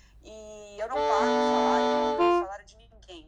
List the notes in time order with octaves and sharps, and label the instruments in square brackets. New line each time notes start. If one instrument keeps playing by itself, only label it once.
[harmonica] D4 A4
[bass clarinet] B3
F4